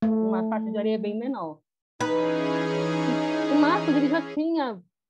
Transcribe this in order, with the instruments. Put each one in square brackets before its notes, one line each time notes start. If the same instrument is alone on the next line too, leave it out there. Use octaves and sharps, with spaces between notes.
[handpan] A3
[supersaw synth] E3 C#4 G#4 [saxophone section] D#4 [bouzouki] B4